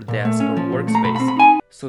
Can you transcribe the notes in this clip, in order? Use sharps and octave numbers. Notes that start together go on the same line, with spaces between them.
A#2
A3
C#4
F3
A#2
A3
A#5
B2 B5
B5
C4
B5
D#4 G#5